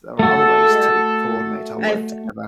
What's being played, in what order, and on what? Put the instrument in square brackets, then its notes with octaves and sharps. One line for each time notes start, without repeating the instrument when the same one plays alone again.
[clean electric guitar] A3 F#4 [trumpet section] A4